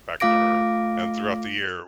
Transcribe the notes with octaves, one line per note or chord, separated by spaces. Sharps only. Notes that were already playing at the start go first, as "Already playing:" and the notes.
A3 F4 F5 D6 A#6 D7